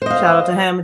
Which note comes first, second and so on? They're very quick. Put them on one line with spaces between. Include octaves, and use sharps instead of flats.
C5 D#5 F5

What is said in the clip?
shout out to him.